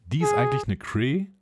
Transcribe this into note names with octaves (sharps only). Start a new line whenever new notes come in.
G#4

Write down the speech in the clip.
die ist eigentlich eine Cree,